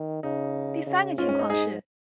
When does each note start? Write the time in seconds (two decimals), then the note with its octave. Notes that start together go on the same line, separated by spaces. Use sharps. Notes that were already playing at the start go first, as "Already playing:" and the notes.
Already playing: D#3
0.23 C#3 D#4
0.87 C#3
1.18 G#2 C#4 F4
1.29 C#4
1.39 D#4
1.50 D#4 G#4